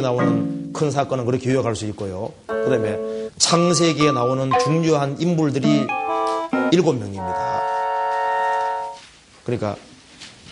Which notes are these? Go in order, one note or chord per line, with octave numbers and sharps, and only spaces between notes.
D#3 F3 A3 C#4 E4
A3 C#5
D6
D6
B4 F#5 C6
A3 D#5 E5 D#6
A4 C5 G5 G#5 D6
E4
B2 B3 C4 F#4 A#4 C5 D#5
A4 C#5 F5 F#5 A#5